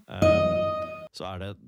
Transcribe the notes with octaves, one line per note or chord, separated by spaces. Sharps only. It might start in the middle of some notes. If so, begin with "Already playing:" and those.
D#5